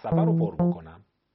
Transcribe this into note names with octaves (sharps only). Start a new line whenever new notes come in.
E3
F3